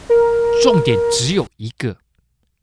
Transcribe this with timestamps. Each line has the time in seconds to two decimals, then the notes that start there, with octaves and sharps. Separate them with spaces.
0.09 A#4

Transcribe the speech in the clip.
重点只有一个，